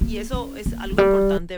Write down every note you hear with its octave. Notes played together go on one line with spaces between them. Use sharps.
A#3
C#4
A#3
F3
G3